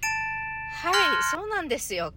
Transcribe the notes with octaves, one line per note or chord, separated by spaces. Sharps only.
A5 A6 D7 E7
C6 F6 F#6 G#6 A#6 C#7